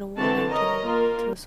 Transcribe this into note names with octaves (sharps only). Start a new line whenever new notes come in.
D3 E3 C4 F#4 A4 A5
A#4 C#5 D#5 A#5
A#3 F4 A#4